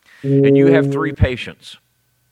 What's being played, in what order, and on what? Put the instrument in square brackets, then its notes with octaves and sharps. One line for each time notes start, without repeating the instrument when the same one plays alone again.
[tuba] C#3